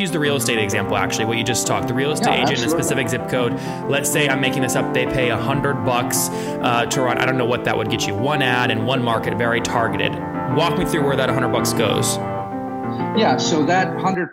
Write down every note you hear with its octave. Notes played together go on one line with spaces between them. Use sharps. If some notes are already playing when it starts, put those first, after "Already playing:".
Already playing: G3
C4
A#2
A#2
G3
A#3
C3
C3
G3
D4
G4
E3
C3
E3
G3
F2
A#3
F4
E3
E3
E3
G3
C3
C3
F3
A3
D4
D3
G3
C4
F4
D3
A3
E4
A#2
A#2
F3
C4
F4
C3
F3
A3
D4
C3
A3
E4
G4
E3
A3
E4
G4
D3
G3
D4
G4
C3
C3
E3
A#3
F2
F3
C4
G2
G2
D3
F3
F2
F2
D3
A3
C4
E2
A3
E4
G4
A#2
D3
G3
D4
G2
G3
C4
G4
A#2
F3
A#3
C3
C3
C3
E3
A3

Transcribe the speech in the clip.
use the real estate example. Actually, what you just talked, the real estate yeah, agent absolutely. in a specific zip code. Let's say I'm making this up. They pay a hundred bucks uh, to run. I don't know what that would get you. One ad in one market, very targeted walk me through where that 100 bucks goes. Yeah, so that 100